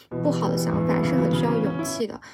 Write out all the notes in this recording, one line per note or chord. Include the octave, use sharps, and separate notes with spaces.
B2 E3
G3
G3
B3
G2
B3
C#3
F#3
C#3
C#4
C#4
E4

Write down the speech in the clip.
不好的想法，是很需要勇气的。